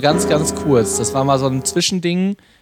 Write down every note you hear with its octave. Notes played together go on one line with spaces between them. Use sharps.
E2 C#3 G3 D#5
E4
G4
E4
G4
G#4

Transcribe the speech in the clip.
ganz, ganz kurz. Das war mal so ein Zwischending